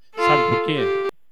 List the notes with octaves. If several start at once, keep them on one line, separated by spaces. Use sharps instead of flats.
F4 A4
G4